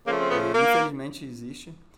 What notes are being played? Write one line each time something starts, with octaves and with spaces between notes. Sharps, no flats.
C#3 F3 A3 A#3
C4
B3
A#3